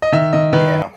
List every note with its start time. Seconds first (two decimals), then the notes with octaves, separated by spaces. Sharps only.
0.02 D#5
0.12 D#3 E5
0.33 D#3 D#5
0.53 D#3 B4